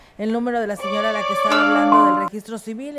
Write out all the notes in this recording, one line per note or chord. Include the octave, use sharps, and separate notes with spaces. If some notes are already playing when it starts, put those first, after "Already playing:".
C#5 D5 D6
D4 F5 E6
C6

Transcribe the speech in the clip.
el número de la señora a la que estaba hablando del registro civil.